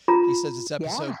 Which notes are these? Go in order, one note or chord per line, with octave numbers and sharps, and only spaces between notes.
F4 A#5